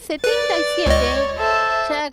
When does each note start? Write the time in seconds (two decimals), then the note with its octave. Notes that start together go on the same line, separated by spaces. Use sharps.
0.24 B4 D5 A6
0.86 C#2 C#5 D#5
1.38 A4 C5 E5